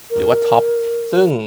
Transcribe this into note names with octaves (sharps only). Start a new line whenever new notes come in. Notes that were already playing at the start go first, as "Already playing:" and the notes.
A#4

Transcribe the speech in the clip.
หรือว่า TOP ซึ่ง